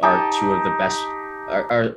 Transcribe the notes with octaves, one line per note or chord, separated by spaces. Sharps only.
D#4 G4 A5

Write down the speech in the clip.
are two of the best are, are,